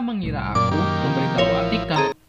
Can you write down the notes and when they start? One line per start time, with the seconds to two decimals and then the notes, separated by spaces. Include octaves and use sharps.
0.23 C2 A2
0.55 F#2 A#2 D5 D6
0.71 D#3 A#3 G4
1.03 C3 F3
1.38 A1 F3 E4 A#4 C#5
1.96 C4 D#4 G#4 A4 A#5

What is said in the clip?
mengira aku memberitahu Atikah